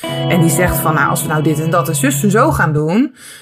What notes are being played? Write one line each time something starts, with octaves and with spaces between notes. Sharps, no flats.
C#3 B3 E4
A#1 D3
C#3